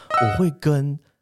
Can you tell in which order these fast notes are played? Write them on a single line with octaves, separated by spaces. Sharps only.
D#5 E6 F#5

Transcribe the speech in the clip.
我会跟